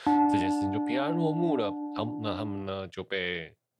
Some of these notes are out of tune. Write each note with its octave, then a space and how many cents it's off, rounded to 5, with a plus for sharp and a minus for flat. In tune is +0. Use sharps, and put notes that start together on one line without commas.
D4 +10 F#5 -25 A5 -20